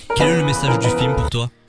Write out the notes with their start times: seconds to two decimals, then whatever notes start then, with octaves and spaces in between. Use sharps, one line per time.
0.10 A#4
0.19 E2 C#3 E3 B3 B4
0.67 F2 C#3 E3 A#4
0.84 B3 B4
1.00 A4